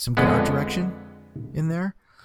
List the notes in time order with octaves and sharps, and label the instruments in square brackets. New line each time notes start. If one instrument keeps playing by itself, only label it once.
[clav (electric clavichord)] F2 D3 G#3 B3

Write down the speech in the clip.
some good art direction in there.